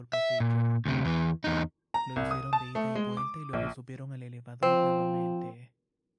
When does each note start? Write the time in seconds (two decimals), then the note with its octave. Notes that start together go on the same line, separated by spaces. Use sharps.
0.13 E5
0.40 A#2
0.86 D2 C3
1.05 E2 E3
1.44 E2 D#4
1.94 A#5
2.16 C2
2.31 D#6
2.53 A5
2.75 A3
2.95 G#3
3.17 D6
3.53 A#1
4.63 F3 C4